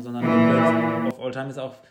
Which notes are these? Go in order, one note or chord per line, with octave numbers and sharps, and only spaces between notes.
A#2 E3